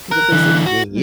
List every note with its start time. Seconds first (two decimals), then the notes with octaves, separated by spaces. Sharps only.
0.11 A#4 F#6
0.32 D3 E3
0.66 F#4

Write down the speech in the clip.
Tem que aparecer ninguém.